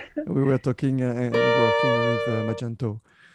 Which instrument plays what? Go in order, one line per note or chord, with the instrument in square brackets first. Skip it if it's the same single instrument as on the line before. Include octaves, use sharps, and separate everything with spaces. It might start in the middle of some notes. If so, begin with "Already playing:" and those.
[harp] A#4 [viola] D5